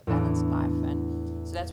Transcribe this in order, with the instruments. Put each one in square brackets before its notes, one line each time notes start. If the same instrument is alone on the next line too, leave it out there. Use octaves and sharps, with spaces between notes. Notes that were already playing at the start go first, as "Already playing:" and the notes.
[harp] E2 A2 E3 D4